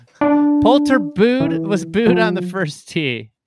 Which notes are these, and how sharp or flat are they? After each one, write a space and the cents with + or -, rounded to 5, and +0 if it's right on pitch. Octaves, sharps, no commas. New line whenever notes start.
D4 -5
E3 -20
F3 +25